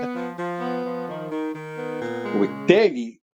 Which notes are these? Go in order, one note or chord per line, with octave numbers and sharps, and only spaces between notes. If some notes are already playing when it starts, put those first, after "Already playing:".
Already playing: B3
F3
F3
B3
F3
D#3
D#3
D#3
B3
A#2
G#3
C#3